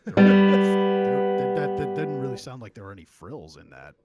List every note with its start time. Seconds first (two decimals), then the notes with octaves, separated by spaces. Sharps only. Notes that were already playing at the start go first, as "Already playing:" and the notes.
0.17 G3 B3